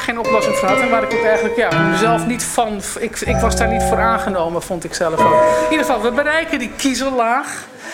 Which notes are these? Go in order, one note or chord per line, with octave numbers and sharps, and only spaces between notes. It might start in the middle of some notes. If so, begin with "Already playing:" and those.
C5
C#5
C4
A#4
E3
A5
C2 F#3 E5 G5
B4 D#5 F5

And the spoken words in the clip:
geen oplossing voor had. En waar ik ook eigenlijk ja, mezelf niet van... Ik, ik was daar niet voor aangenomen, vond ik zelf ook. In ieder geval, we bereiken die kiezellaag.